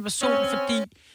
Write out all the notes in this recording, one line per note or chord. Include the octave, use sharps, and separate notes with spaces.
C4 C#4 C#5